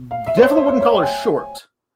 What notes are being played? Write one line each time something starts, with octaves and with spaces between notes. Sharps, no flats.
F5
E5
C5
C#5
C5
C#5
C#5
G5
G#5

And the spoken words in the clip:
definitely wouldn't call her short.